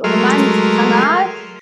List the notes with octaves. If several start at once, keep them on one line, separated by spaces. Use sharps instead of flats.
F#3 G#3 A3 A#4 C6 F6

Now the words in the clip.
Und in meinem genau. Kanal